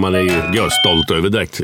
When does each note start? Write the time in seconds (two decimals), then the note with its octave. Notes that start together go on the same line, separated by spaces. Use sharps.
0.13 D#5
0.29 A2 D#3 E3 E7
0.41 D#7
0.56 B3 D#6
0.71 F#5 G7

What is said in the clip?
man är stolt över direkt.